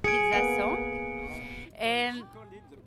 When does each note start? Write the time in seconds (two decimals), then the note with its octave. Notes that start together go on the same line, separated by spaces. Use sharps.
0.04 G#4 G#5 G#6 C#7 D7
0.33 A#3 B3 F#5 D7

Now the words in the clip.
pizza song, and